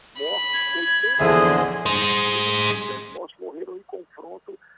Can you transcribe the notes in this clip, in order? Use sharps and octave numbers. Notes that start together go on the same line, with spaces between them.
B5
G#6
A#1 E2 D3 G#4 C5 D#5 E5
G#4 C5